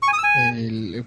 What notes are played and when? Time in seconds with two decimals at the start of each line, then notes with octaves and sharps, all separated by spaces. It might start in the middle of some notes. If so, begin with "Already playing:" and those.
0.03 C#6
0.08 G#5
0.13 D#6
0.18 E6
0.23 G#5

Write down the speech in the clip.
el-